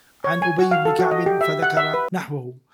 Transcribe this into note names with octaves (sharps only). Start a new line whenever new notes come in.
C#5
G#5
F#4
F5
A4
F#4
D#5
G4
E5
F#5
E5
B4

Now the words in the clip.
عن أبي بن كعب فذكر نحوه